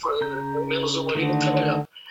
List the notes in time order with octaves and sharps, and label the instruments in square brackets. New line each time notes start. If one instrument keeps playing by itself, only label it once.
[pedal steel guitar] C#3 A#5 G6
[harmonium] D3 [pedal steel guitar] D#3 A3 F#4